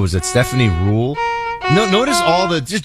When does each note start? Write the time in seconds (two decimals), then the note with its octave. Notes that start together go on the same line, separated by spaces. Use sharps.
0.20 F#4
1.15 A#4
1.62 F#4
2.08 F4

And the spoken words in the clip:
was it, Stephanie Ruhle. No, notice all the, just,